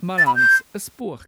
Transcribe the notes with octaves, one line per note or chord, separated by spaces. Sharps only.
A6
B5
G6